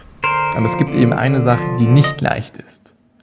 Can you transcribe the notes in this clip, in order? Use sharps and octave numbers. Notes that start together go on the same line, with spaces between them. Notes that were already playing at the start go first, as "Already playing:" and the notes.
D3 A#4 C5
F3
D3
D3
F3
D3
D#5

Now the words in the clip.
Aber es gibt eben eine Sache, die nicht leicht ist